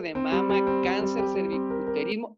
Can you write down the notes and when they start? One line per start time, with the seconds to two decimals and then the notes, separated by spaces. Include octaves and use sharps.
0.15 C4
0.32 G3
0.50 G3
0.67 C4
0.84 C4
1.01 G3
1.18 G4
1.35 G3
1.53 C4
1.70 A#4
1.87 A#4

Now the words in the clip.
de mama, cáncer cervicuterismo.